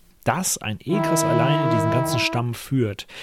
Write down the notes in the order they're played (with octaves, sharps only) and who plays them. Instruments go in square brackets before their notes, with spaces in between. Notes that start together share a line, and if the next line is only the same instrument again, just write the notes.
[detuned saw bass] D#3 [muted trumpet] E4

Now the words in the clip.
Dass ein Egris alleine diesen ganzen Stamm führt.